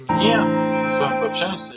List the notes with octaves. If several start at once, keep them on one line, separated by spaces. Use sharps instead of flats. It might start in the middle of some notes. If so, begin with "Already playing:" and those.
A2 E3 C4 D4 A#5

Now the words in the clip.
мне, мы с вами пообщаемся,